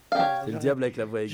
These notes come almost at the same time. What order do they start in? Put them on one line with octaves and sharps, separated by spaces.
F5 G4 C#5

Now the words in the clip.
Ah, T'es le diable avec la voix aiguë.